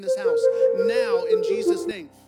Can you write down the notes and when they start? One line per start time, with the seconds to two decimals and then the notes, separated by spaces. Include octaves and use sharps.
0.07 C5
0.24 A#4
0.42 C5
0.60 C5
0.78 A#4
0.95 C5
1.12 A#4
1.30 A4
1.48 G4
1.65 F4